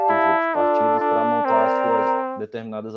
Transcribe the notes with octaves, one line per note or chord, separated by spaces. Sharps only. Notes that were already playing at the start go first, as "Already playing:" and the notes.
Already playing: G4 D5 F5 A5
E4
D4 F4 A4 D5
D4
C4 A#4 D5 G5 A#5